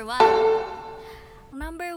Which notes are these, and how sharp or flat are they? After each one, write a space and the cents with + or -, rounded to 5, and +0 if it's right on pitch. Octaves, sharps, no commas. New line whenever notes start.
A4 +10